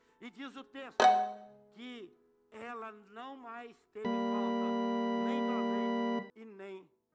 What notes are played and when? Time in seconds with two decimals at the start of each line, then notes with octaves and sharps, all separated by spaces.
1.00 G#3 B4 F#5
4.05 G3 A#3 B5